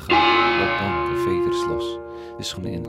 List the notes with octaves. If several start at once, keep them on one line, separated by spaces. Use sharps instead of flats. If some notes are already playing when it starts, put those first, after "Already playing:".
F4 G#5